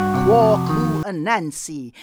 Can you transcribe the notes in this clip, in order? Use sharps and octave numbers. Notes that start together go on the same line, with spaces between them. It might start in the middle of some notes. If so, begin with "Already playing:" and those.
Already playing: G2 F#4
C3
F2
D#3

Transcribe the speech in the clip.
Kwaku Anansi,